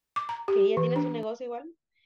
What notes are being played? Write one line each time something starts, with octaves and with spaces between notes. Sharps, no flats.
D6
A#5
G4
E3
D4